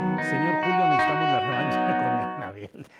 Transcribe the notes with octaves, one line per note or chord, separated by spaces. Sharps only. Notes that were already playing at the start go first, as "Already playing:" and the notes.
Already playing: D#3 F#3 B3
D#4
F#4
D#4
F#4
F#3 B3 D#4